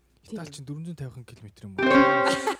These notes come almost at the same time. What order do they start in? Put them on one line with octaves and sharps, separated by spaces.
G4 C4 C5 C#5 C#4